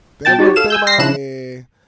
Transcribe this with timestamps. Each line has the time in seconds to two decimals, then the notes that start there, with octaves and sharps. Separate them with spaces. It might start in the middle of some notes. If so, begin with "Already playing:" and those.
0.25 B2 G5 A5 A6
0.39 D#4 F#4 G4 C#5
0.56 A4 F5 E7
0.70 G#5 E6 G6
0.87 C6 A#6 C7
0.98 C#3 F3 D4 E4 F#6 E7